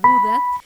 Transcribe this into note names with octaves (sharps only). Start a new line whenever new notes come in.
B5